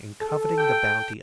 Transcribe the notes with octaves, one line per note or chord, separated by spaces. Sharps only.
A4
G5